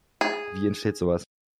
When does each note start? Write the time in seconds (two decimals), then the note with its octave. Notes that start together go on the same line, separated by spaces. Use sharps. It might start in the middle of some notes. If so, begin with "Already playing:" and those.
0.21 G#4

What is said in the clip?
wie entsteht sowas?